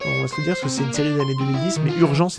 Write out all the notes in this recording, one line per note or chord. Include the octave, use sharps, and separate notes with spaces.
C#5
C5
C3
A#3
D4
C6
C4
E4
D#3
F4
E3